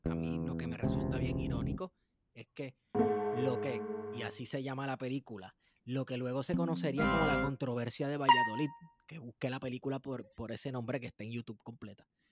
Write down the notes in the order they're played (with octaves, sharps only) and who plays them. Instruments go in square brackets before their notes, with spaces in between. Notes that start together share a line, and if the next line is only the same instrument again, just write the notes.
[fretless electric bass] E2
E1 C#2 C3
[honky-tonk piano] G#2 A3
[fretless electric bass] F3 C4
[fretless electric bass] A1 D3 G#3 [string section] G3 C4 [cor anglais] F5
[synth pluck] A#5 A#6